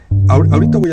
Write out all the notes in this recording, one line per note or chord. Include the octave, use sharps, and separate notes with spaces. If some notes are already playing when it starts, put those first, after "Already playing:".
G2
D#3
A#3